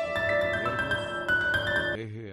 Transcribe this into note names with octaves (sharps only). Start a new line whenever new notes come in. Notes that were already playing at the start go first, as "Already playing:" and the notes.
Already playing: D5 E5
A6
B6
A6
G6
E6
G6
G6
F#6
F#6
G6
A6
G6